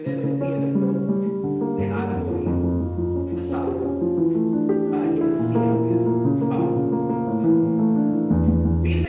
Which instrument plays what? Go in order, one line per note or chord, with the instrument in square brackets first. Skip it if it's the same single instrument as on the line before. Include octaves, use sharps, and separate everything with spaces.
[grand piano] C#3
C#3
C#4
C#3
G3
G3
G3
G3
D3
A#3
G2
A#3
F2
F3
F2
F2
F2
F3
C#4
F3
C#4
G4
C#4
F3
E3
A3
D4
G4
D4
E3
E4
A#2
A#3
A#3
F3
A#3
C#3
A#3
F3
C#3
A#3
A#3
A2
E3
A2
A3
D4
E3
E2
E2
E2
F3